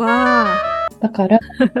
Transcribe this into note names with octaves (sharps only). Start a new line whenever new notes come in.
C#5
D5
D#5
E5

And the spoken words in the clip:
わあ。だから、